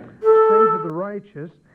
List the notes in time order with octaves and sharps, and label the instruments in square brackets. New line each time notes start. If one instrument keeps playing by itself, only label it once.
[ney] A4